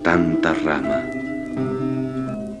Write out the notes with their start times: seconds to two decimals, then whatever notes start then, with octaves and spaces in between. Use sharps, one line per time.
0.13 E4
0.84 E5
1.57 C3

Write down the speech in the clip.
tanta rama.